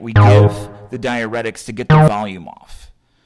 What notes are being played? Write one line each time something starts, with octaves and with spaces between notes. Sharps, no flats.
G#2
D#3